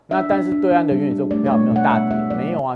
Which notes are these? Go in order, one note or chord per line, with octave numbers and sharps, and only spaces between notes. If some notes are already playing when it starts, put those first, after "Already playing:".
D4 E5
D4
D4
D4
G3
D4
A3 D5
A3 C#5
B2 F#5
A3 E5
A3 E5
F#3 D5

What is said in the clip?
那但是对岸的元宇宙股票没有大跌，没有啊。